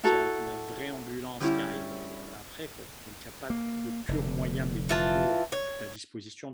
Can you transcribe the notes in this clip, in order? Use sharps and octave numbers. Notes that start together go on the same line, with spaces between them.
E4 F#4 A4 A#5
D3 G3 A3 C#4 E4
A#3
F1 D3
E3 F4 A5
C#5